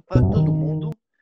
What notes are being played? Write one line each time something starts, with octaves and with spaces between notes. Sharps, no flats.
B2
F#2
G2
D#3